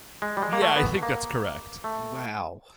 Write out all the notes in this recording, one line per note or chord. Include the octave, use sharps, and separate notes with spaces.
G#3
G3
G#3
A#3
A3
B3
A#3
A3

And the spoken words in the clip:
Yeah, I think that's correct. wow.